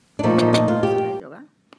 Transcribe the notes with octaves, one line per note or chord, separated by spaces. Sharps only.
D4
A#2 F3 A3 D#4
D#4
D#4
F4
G4